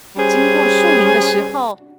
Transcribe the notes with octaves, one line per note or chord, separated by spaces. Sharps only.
G3 C#4 G#4 C5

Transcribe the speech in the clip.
经过树林的时候，